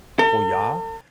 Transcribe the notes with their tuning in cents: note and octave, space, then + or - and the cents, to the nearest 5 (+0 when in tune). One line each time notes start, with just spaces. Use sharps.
A4 +45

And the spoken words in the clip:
pro Jahr,